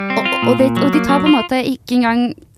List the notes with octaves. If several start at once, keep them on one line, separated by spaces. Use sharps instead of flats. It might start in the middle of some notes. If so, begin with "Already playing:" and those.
Already playing: G3
C4
F4
A#2
A#2
F#3
A#3
F#3
F4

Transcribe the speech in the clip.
og, og, de, og de tar på en måte ikke engang